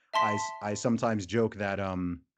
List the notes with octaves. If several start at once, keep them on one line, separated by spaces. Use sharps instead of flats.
E5 A5 C6 B6